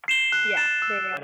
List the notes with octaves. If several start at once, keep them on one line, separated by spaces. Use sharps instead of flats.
C7 E7 G7
F#6
A6 E7
E6